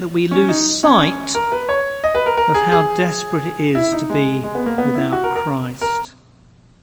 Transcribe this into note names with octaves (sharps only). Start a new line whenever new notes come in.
C#4
D#4
C#4
A#4
B4
C#5
D#5
B4
A#4
A#4
G#4
G#4
E4
D#4
G#3
G#3
B3
A#3
B3
E4
F#4
A#4
A#4
A#4